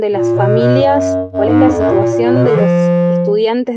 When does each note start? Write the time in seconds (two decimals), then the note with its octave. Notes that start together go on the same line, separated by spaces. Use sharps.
0.14 A#2
0.35 B2
0.57 B2
0.79 F#2
1.33 F#2
1.45 G#2
1.67 F2
1.78 F#2
1.88 A#2
2.00 A#2
2.10 A#2
2.22 A#2
2.33 B2
2.44 D3
2.55 F3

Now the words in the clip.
de las familias, cuál es la situación de los estudiantes